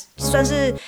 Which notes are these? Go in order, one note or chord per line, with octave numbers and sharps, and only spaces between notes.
C#2 C#3 G#3 C#4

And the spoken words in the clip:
算是